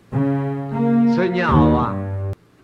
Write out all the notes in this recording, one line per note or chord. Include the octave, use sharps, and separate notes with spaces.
C#3
A#3
D#2
G2